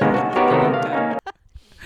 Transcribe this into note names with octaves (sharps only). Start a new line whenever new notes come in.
C3 D#3 G#3 A#3 B3 C#4
F#4 A5
B3 D#4 F#4 G4 A#4 C#5
C3 D#3 A3 B3 A4 A#4
F5
A#3 C#4 D#4